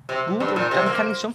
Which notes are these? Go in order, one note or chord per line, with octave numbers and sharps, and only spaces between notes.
C3
G2
A#2
C3
A#3